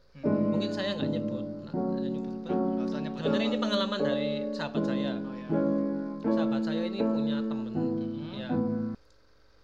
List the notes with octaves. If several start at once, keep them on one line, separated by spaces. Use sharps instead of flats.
A2 E3 G#3 D4
A2 E3 G#3 D4
F#3 A3 C#4 F#4
F#3 A3 C#4 F#4
A3 D4 G#4 C#5
A3 D4 G#4 C#5
E3 G#3 C#4
E3 G#3 C#4
A3 E4 A4 C#5
A3 E4 A4 C#5
A2 E3 B3
A2 E3 B3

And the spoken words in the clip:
Mhm. Mungkin saya nggak nyebut, nggak nyebut apa? Usah nyebut Sebenarnya ini pengalaman dari sahabat saya. Oh ya. Sahabat saya ini punya temen, Mhm. ya.